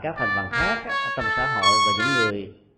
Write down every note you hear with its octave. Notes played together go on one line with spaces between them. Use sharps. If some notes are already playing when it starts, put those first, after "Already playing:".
D5
A#3
C#5
A4
C#6
F4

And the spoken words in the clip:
các thành phần khác trong xã hội và những người